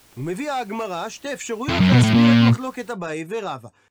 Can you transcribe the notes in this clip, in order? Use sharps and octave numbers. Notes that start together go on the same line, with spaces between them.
F2
F#2
B2
A2
A#2